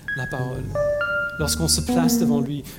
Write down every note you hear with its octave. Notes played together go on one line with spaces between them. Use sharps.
G#6
C3
G1
D5
F6
D#2
B3
A#3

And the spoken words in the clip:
la parole. Lorsqu'on se place devant lui